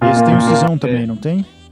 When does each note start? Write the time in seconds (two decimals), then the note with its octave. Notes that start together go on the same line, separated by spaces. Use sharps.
0.01 A#2 F4
0.16 A#3
0.32 A#2
0.47 A#3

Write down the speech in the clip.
Esse tem o Cisão também, é, não tem?